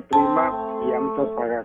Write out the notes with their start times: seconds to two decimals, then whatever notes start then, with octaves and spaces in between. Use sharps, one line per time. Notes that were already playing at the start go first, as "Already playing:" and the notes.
0.13 C4 A5
0.51 A3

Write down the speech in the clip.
prima y AMSA paga